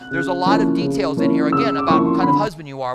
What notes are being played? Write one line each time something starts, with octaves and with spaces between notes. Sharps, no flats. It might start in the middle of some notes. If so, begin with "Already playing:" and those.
Already playing: F#6
C#3
F3 A#3 C#4 E4
C#3
F3 A#3 C#4 E4
C#3 E6
D6
F3 A#3 C#4 E4 C#6
C6
D3 B5